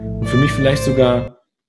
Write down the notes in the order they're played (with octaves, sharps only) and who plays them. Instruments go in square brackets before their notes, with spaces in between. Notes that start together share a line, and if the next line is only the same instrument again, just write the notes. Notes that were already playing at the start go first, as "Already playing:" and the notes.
Already playing: [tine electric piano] A#1 A2 A3
[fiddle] D5
C5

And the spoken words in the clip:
und für mich vielleicht sogar